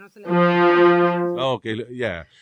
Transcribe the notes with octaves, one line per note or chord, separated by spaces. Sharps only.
F3